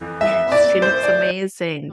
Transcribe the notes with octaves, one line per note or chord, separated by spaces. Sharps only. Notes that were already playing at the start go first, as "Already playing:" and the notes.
Already playing: F2 E3
E5
D5
C5
D5